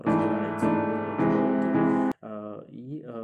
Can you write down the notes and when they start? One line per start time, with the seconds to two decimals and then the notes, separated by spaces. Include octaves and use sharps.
0.06 G#2 E3 A3 D4
0.61 G#2 E3 A3 D4
1.18 C3 E3 G#3
1.73 C3 E3 G#3